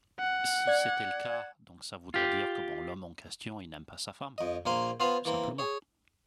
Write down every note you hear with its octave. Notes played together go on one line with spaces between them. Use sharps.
F#5
D5 G#6
F4 G4
F2 D#5
A#1 A#3 C5 F5 G#5 C6
B3 F4 C5 F5 G#5 A#5
E3 A#3 C4
G#4 C#5